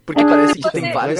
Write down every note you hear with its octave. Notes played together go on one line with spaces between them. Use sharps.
D4 G#4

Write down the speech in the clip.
Porque É parece que tem vários.